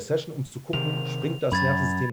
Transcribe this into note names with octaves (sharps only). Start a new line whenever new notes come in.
C3 D#3 F7
F#2 B5 G#6 A6